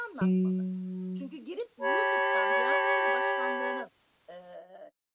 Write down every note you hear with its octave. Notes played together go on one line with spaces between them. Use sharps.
F#3
G4 C#5 A5 B5